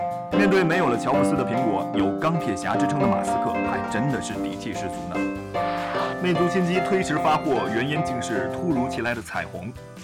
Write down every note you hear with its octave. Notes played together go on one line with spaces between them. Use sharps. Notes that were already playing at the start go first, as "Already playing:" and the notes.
Already playing: F3 F4
G2 C4
F3
G2 G3
F3
G2
F3
G2 A#3
G3
F3
A#3
G2 C5
A#4
G4
A#4
F3
G2
F3
G2 C5
F3 D5
C3 D5
F3 D5
C3 F5
F3
F5
C3 G5
F3
C3
F3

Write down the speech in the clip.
面对没有了乔布斯的苹果，有钢铁侠之称的马斯克还真的是底气十足呢。魅族新机推迟发货，原因竟是突如其来的彩虹。